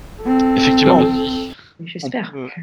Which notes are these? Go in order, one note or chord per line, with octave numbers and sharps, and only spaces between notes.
C4 A4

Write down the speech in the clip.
Effectivement, J'espère